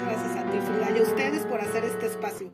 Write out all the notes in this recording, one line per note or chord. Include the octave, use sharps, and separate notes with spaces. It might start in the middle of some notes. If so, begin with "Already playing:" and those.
Already playing: A#2 F#3 G3 B3 F#4
F4
A#2 G3 B3 G4
F#3 F#4
A3 A4
A2 F#3 G#3 A3 G#4
A2 F#3 A3 F#4